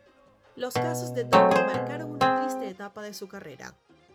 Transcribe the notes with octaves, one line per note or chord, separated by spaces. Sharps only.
B2
F#3 G#3 A3 C4
G#4 C5
B2
C4 G#4